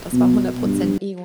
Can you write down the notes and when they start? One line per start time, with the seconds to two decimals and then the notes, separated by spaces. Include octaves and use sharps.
0.12 B2
0.62 G2